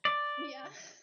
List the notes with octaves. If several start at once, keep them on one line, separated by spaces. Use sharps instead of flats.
D5